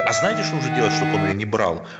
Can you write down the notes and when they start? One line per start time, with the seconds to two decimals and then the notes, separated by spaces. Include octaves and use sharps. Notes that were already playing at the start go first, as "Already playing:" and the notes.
Already playing: E5
0.29 D#3
0.71 F#5
1.14 E5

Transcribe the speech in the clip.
А знаете, что нужно делать, чтобы он ее не брал?